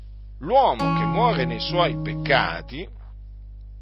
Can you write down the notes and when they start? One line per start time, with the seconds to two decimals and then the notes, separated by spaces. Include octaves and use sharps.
0.79 E3 C#4
1.68 D#3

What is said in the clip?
l'uomo che muore nei suoi peccati,